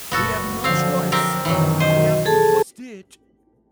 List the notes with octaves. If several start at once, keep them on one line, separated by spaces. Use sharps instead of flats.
F#1 A#2 B3 F#4 A4
D3 F3 F#3 C4 F5
C4 G4 A#4
F#2 B2 D#3 E3 F#3
C5 D#5
G#4 A4 A5